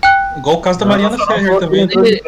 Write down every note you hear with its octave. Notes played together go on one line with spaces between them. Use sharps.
G5 F#6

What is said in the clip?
Igual o caso da Mariana Ferrer também.